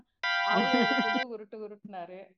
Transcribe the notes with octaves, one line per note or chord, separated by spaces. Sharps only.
F5 G5 B5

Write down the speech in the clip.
அவரு ஒரு புது உருட்டு உருட்டுனாரு.